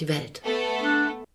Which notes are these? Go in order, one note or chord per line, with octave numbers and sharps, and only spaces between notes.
A3 B3 A4
D4